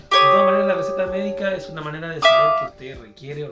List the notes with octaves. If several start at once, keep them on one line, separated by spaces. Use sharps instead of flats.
G4 C#5 D#6
E5 F5 D6 D#6